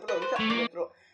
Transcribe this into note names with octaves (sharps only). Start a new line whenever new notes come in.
B4
C5
A3 C#5
A#3 D5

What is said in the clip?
protagonista, nuestro